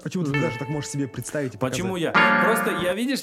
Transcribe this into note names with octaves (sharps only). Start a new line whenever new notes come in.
A4
F3 G3 A#3 D4 F4 C#5